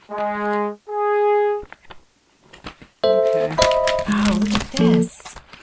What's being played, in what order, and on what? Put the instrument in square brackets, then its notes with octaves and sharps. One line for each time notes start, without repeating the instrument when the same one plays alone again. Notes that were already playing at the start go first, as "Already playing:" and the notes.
[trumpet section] G#3
G#4
[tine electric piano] A4 C5 E5
C5 D#5 E5 B5
G#3
F3 A#3 A4